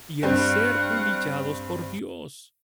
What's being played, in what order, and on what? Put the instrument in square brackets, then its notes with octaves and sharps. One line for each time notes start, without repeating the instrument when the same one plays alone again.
[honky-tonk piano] G2 C4 [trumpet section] F5 F#5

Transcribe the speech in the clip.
y el ser humillados por Dios